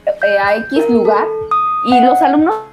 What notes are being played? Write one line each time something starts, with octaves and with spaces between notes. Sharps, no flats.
G6
A#4
A4
D#6
F#5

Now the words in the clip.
eh, a X lugar y los alumnos